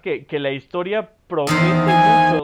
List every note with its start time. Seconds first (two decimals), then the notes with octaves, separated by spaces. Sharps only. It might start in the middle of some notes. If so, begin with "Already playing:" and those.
1.47 E2 D#3 C5
1.87 G#5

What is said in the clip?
que, que, la historia promete mucho.